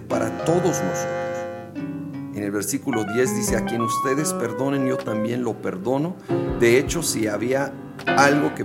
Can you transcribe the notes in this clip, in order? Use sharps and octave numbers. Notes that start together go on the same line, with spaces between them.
F2 A#2 C4 E4
D3 C5 D#5
E3 C#4 D4
C#3 C#4
F#5
F5
G#3
G3
G5
C#6
F#3
B4
C#5
C5
A#2 C#3 F3
G#1 C4 F4 F#6 A6 D#7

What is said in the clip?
para todos nosotros. En el versículo 10 dice, a quien ustedes perdonen, yo también lo perdono. De hecho, si había algo que